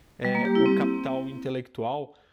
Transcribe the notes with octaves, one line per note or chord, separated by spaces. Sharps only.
G3
A#3
G4
E4
C4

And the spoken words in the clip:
é, o capital intelectual.